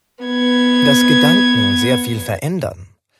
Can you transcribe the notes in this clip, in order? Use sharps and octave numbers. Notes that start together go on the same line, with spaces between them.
B3 G#6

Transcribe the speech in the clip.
Dass Gedanken sehr viel verändern